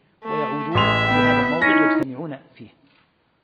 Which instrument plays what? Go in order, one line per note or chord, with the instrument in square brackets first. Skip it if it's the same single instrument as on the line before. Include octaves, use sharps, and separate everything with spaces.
[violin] A3
[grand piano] A1 C6 F7 [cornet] G#3 [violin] E5
[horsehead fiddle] B3 B4 [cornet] G5
[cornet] C#4 [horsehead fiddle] D#4 E4 [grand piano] A#6